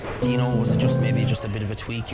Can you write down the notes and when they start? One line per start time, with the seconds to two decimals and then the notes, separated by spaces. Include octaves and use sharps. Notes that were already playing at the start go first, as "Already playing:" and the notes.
0.22 C3 B3 B4
0.37 C3
0.53 A3
0.68 E3
0.82 C3 C4 C5
0.98 C3
1.12 C3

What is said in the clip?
Do you know, was it just maybe just a bit of a tweak?